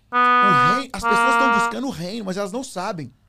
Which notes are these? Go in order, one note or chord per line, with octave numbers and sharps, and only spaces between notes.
B3
A#3